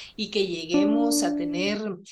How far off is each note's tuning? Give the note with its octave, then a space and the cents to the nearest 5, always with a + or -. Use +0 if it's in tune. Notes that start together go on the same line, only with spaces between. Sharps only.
D4 -10